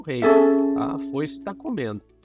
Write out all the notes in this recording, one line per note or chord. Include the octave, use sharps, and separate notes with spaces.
C#4 G#4 A4 E5